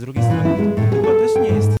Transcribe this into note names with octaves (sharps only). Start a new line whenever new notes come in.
A#2
E3
E4
G#3
A2
G#4
A4
G5
G#2